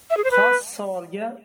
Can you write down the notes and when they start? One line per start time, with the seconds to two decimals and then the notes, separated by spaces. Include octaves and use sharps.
0.10 E5
0.17 G#4
0.24 C5
0.31 B4